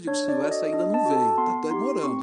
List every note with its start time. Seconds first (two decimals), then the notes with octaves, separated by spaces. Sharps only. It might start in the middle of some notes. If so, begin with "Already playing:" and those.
0.07 D4 C#5
0.29 D5
0.40 F#4 A4
0.51 D#5
0.73 D4 D#5
0.94 A5
1.06 F#4
1.11 A4
1.16 A5
1.38 B3 C6
1.71 D#4 G4 C6
2.03 C4 C#6